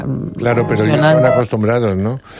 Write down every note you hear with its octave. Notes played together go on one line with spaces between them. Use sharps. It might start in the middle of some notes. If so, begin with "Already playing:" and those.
Already playing: G#3
G#2 D#3 F#3 G#5
D#5
D#5
E5